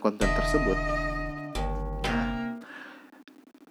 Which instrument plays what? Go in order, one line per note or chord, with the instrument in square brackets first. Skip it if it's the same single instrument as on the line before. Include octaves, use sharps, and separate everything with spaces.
[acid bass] E1 [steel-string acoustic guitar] D3 E5 [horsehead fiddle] D#5
[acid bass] G1 [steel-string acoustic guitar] D#2
[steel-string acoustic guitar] C3 [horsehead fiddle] A#3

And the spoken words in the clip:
konten-konten tersebut. Nah